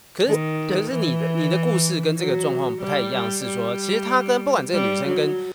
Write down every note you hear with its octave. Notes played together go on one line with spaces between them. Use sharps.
D#3
E3
F#3
G3
G3
G3
G3
F#3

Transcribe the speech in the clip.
可是。可是你的你的故事跟这个状况不太一样，是说其实他跟不管这个女生跟